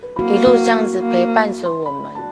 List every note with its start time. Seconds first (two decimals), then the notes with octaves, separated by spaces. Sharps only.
0.19 A#3 F#4
0.47 F#4
1.02 A#3